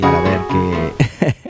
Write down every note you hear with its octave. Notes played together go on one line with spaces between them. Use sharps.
C#3 F#4 G#4
F3 A3
C#3
F3 A3